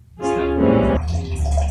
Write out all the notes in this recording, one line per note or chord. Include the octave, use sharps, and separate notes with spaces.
C#4 F4 G#4
E3 G3 G#3 A#3 C4 C#4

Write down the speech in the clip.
está eh,